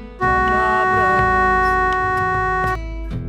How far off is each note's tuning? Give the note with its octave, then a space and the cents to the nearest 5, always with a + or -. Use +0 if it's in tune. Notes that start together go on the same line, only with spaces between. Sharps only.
F#4 +10